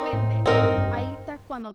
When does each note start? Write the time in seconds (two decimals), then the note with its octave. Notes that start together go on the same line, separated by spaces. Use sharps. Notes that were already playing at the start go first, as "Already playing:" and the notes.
Already playing: C4 D#4 A#4
0.13 A2
0.46 A2 C4 D#4 A#4
0.62 G2
0.78 G2